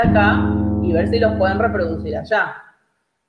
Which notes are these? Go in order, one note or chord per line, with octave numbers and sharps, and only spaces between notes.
E2 G#2